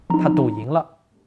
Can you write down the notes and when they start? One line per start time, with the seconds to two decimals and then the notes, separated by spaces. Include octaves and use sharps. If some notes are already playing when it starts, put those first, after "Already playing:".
0.10 F3 C4 D#4 A#5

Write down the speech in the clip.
他赌赢了。